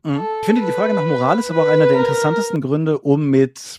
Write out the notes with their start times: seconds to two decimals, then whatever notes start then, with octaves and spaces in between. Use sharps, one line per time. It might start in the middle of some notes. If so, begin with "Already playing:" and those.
0.16 A4
0.60 B4
1.51 B4
1.96 A#4